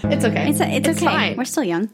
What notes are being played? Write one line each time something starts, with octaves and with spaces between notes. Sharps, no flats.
G#2 E3